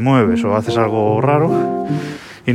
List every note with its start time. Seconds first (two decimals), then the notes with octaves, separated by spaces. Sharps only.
0.25 A#3
0.66 F4 A#4
1.06 C3
1.47 G3 C4 F4
1.88 D3